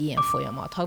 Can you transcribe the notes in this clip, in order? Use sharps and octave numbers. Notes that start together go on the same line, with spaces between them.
D6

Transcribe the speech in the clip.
ilyen folyamat? Ha